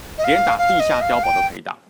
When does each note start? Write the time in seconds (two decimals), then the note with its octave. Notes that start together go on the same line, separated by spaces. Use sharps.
0.18 D#5
0.24 F5
0.58 F5
0.80 D#5
1.01 F5
1.23 G5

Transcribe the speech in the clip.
连打地下碉堡都可以打。